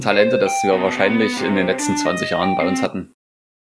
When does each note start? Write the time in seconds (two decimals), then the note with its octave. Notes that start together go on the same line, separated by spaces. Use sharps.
0.12 C5
0.47 G5
0.72 B2
0.97 C3
1.08 B3
1.37 C3
1.79 D4
2.06 D#5
2.43 G5
2.61 C4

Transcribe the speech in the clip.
Talente, das wir wahrscheinlich in den letzten 20 Jahren bei uns hatten.